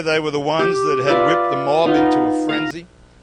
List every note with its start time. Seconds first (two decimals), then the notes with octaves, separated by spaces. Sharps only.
0.59 G4
1.07 F4 B4 D5 E5
1.85 B3 D#4 F4
2.49 F5 A#5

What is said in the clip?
They were the ones that had whipped the mob into a frenzy